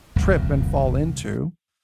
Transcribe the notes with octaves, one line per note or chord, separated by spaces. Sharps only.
D#1 C2 F2